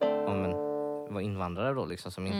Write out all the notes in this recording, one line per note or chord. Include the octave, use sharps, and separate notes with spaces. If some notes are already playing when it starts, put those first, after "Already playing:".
D3 A3 C4 D5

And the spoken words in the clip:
ja, men, var invandrare då, liksom, som mm.